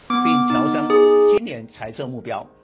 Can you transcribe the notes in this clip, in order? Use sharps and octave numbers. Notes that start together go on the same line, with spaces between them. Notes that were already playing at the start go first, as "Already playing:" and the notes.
B3 D6
D#4
G#4